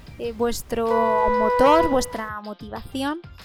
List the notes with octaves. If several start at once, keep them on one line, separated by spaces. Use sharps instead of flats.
B4